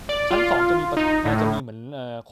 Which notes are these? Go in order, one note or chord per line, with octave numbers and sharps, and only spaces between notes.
D5
F4
D#4
A2